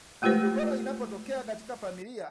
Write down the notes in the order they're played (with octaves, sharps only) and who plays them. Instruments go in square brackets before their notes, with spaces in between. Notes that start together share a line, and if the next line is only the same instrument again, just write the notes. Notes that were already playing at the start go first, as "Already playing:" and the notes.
[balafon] G#3 A3 F4 G4 B4 C5